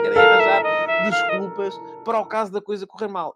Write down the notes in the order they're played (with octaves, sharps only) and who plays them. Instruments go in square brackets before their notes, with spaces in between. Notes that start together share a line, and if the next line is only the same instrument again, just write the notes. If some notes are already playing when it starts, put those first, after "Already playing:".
Already playing: [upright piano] A#4
[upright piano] A4 [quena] F5
[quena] E5
D#5
E5
F5
D#5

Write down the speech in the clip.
querem arranjar desculpas para o caso da coisa correr mal.